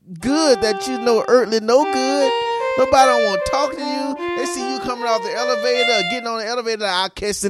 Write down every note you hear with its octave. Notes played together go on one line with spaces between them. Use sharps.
G4
G4
A#4
C5
D5
C5
D4
F4
G4
A#4
D5
F5